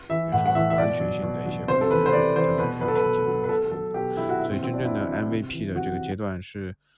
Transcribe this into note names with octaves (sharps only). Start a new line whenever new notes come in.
E3 E5
A2 F#5
F#5
E3 E5
E5
B2 D5
F#3
B2
F#3
C3 C5
A4
E3 B4
C5
C3 D5
E3 C5
B2 B4
F#3 B4
A4
B4
B2
F#3
B4
B2 A4
F#3 A4
B2 G4
F#3 E4
F#4
B2 E4
C4
F#3 C4
D4
B2 E4
F#3
C3
E3
C3 F#4